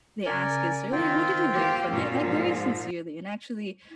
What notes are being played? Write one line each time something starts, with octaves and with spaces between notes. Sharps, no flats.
C#3 A#4 D5 G#5
D#3 C4 F4 G5
A#3 G4
A#2 F#3 C#4 F4
G#2 F3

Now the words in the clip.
they ask is really what did you learn from it like very sincerely and actually